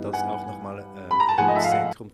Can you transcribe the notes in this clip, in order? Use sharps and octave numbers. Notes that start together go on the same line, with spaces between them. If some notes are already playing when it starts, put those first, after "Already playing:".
Already playing: G2 E3 G3 B3 D#4
F#5 G#5
B5
A#5
A5
G#2 F3 A3 F#5 G#5
D#5
E5
F5
F#5